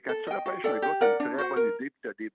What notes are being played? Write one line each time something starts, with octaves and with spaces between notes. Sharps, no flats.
A4
D#5 G5
F#4
A4 D5 G5
G4
A#4 D5 F#5
D4
F#4 C5 F#5
A#4